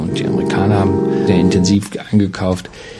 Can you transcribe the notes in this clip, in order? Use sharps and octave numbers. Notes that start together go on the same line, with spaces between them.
C#3 F#3 G#3 E4 G4 A#4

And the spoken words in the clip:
Und die Amerikaner haben sehr intensiv eingekauft.